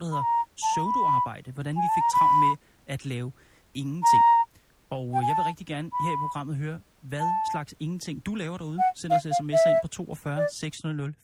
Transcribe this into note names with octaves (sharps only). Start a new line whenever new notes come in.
B5
A#5
A5
A#5
B5
G#5
A5
A#5
B5
A#5
G5
G#5
A5
B5
A5
F#5
F5
F5
E5
D5